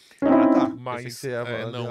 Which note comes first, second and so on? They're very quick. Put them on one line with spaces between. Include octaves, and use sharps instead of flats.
C#4 D#4 C4 E4